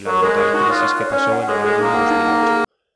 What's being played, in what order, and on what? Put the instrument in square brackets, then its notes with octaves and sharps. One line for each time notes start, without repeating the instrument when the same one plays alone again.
[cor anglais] F#3 [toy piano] A#4
[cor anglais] G#3 [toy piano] A#4
[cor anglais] G#3 [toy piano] C#5
[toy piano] D#4 [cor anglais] F#4
[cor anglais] F4 [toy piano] C#5
[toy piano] F#5
C#5
[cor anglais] C#4
[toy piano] C#5
F#5
[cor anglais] G#3 [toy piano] G#4
[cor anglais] G#3 [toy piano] G#4
[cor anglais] A#3 [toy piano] D#4
[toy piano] F#5
D#4
F#5
G#4